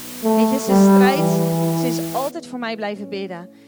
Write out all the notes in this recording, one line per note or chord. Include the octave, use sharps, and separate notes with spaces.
A3
G3
E3